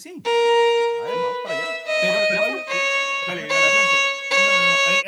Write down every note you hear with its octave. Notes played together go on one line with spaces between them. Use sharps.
A#4
B4
E5
D#5
C#5
C#5
C#5